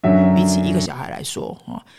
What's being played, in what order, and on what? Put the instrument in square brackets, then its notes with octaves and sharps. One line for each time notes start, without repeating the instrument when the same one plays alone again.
[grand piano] F#2 D3 F#3 E5